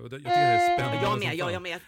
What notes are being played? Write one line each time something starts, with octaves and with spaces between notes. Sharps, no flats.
F4
C#4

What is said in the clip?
Och det, jag tycker det här är spännande Jag med, jag, jag med.